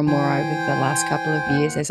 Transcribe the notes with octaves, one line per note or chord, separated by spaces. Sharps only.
E3 C5 G5 G#5
A#3 F#5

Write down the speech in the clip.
and more over the last couple of years as